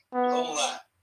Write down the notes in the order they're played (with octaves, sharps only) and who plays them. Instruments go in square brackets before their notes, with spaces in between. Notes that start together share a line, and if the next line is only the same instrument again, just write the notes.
[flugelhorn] B3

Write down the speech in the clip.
E vamos lá.